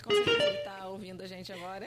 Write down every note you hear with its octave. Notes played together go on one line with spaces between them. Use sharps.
G#4
A#4
D5